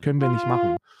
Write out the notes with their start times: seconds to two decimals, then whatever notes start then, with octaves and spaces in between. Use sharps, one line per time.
0.20 F4